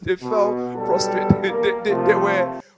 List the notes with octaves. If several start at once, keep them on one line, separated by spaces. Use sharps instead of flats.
B2
B1 G3 A4
A#3
C3 F3 A3 F4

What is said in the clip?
They fell prostrate. They, they, they, were